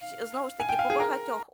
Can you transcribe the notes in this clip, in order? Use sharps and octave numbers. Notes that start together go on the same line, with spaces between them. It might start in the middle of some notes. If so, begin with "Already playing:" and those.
Already playing: F5
G#5
G5
F5
G#4
A#4